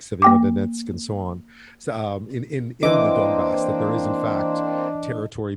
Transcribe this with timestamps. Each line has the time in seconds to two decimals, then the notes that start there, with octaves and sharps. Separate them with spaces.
0.22 A#3 G5 D6
2.83 E3 A#3 C4 D4 C5 D#5 D6